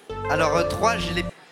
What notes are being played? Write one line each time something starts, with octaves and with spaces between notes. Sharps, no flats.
G1 A4
C5
D3
D5
F2
F3
G1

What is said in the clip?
Alors, euh, 3, je l'ai